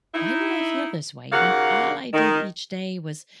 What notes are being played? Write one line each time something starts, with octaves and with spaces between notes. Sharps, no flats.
D#4 E4
D#2 C#3 A#3 F#4 F5 F#5
D#3